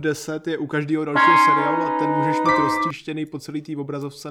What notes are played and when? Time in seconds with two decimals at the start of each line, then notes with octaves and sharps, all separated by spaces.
1.15 C#4 D#4 C6
1.56 D#4 B4
2.46 C5 D6 B6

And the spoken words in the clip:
10 je u každého dalšího seriálu a ten můžeš mít roztříštěný po celý té obrazovce,